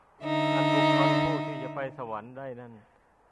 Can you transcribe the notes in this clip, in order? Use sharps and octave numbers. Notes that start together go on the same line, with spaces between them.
D3 D#4 E5